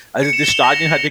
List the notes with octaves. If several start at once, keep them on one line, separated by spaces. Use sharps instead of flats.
C#7
E7
G7
F7
A#6